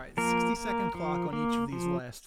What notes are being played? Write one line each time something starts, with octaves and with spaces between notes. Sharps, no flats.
F3 A#3 A#4
A#3
F3
A#3
F3